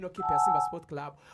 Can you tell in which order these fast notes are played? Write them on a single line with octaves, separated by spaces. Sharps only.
E6 F#5 A5 G#5